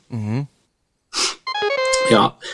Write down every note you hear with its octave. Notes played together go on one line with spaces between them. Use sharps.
C6
G#5
G#4
C#5
C5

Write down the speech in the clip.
Mhm. Ja,